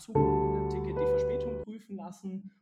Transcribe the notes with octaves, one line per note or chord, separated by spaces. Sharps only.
D2 D3 G3 A4
B4